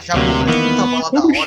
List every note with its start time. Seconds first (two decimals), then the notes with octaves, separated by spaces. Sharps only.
0.14 D2 C3 F#3 A#3
0.48 D#3 E3 A#3 B3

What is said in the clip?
Jabulani, puta bola da Como hora.